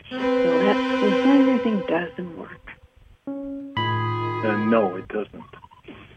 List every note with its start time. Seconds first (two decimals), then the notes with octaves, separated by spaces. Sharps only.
0.16 C4 B4 C5
3.27 C#4
3.77 A2 D#3 F4 G#4 B5